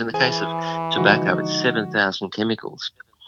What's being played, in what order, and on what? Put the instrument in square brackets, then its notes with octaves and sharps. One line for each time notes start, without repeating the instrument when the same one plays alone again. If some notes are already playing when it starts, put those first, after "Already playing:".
[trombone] E3 [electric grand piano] G#4 C5 G#5
[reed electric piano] D3 F3 G#3 [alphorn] D#4 [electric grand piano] F#4